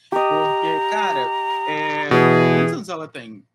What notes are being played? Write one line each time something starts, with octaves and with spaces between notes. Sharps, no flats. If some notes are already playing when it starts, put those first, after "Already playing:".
G4 D#5 A#5
B2 E3 G#4